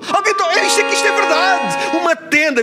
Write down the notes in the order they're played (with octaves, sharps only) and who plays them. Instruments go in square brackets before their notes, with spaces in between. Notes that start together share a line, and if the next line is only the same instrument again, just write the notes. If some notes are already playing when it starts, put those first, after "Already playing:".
[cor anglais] G4
[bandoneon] C#4 G#5 A#5 [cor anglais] A#4